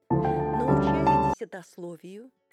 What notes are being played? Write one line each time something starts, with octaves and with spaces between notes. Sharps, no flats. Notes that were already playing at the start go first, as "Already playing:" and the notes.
D2 D3 F3 A3 A5
G5
A5
A5
D2 C#3 G3 A5
A5
A5